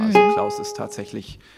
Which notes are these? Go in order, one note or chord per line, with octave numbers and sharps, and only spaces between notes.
G#4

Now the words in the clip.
Also mhm. Klaus ist tatsächlich